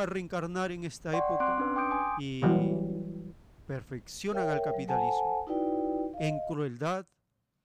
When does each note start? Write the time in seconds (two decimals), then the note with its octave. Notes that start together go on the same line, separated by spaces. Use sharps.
1.13 D5 F#5 G5 C6 C#6
1.40 C4 C6 D6 F#6 D7
1.58 C#4 D4 B4
1.76 G5 C6 D6 D#6 G6 D7
1.91 G#5 D#6
2.42 E3 F#3 G3 G4
4.32 A#4 C#5 E5 G5
4.74 F#3
4.88 A4 C5 F#5 G#5 A5
5.47 D#4 E4 F#4 B4 D5 G5
6.14 D#5 F5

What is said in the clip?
a reencarnar en esta época y perfeccionan al capitalismo en crueldad,